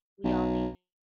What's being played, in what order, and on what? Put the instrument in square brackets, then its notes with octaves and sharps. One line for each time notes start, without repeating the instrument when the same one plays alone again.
[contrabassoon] B1